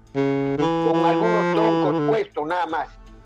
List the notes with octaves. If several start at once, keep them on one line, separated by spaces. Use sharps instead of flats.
C#3
D3
E3
E3
F3
E3
D3
E3
D3